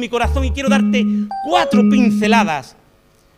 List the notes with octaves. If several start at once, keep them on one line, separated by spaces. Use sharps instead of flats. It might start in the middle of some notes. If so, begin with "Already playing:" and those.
D2
G#3
G5
C#5
G#3
G#3